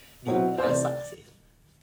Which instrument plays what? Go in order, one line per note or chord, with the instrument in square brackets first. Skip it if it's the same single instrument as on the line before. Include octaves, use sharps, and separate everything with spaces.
[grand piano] B2 F#3 C4 E4
[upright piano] C5
[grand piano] C3 E3 A3 [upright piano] D5